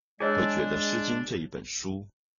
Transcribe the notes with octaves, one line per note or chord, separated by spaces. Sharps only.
G#3 D4 G#4 C#5 D5 G#5 A5 E6